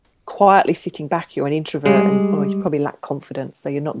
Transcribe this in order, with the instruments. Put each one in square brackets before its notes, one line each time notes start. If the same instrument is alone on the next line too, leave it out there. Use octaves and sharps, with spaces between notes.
[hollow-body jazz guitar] G3 [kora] G#3